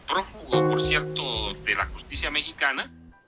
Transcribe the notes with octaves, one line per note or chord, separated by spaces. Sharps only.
D#3 F#4 C5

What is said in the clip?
prófugo, por cierto, de la justicia mexicana,